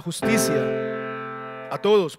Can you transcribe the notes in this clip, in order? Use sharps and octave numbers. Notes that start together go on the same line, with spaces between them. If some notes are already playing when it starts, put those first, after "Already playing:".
C3 A3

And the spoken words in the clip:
justicia a todos,